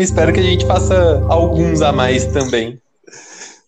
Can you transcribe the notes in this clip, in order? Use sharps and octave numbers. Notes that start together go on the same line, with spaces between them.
D#2 G#2 G4 C5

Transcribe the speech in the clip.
Espero que a gente faça alguns a mais também.